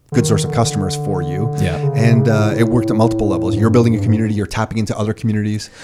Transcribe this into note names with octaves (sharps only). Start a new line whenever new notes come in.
D3
D#3
D3
C#3
C3
C#3
A2
G2
G#2
G2
G#2
G2
G#2
G2
G#2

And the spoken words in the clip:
good source of customers for you. Yeah. And uh, it worked at multiple levels. You're building a community. You're tapping into other communities.